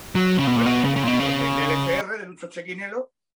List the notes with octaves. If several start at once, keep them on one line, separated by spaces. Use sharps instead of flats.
F#3
C#3
B2
A#2
B2
C#3
C#3
A#2
B2
C#3